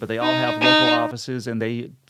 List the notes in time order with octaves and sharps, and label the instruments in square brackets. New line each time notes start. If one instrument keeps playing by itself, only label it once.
[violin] D#4
D#4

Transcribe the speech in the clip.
But they all have local offices, and they